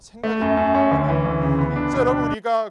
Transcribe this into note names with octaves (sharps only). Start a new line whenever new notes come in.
A3
F#2
F#2
C#4
D2
E3
D2
C#3
B3
D4
B2
D4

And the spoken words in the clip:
생각입니다. 그래서 여러분 우리가